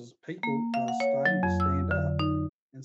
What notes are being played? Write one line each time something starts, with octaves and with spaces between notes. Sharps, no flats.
A#3
F5
F#5
C#5
F#3
F2
E6
D3
D#4